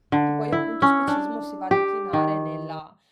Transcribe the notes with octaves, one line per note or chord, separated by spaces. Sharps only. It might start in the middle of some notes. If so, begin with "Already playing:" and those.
D3
E4
C#4
D4
G4
D#3